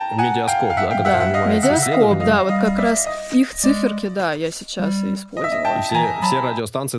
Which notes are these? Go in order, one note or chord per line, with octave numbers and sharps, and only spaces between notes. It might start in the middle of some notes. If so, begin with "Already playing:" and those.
Already playing: G5 A5 A#5
F#5 G#5
F5 G5
F5
F#2 E5 F#5
F5 G5
G#2
E5 F#5
A2
E5 F#5
D#5 F5
D3 E5 F#5
C#3
E5
D#5 F5
E3
F#3 D#5 F5
G3
G3 D#5 F5
D5 E5
D#5
G#3 D5
G3
D#5
E5
D#5
G5 A5
A5
E3 G#5 A#5
F#3 A5 B5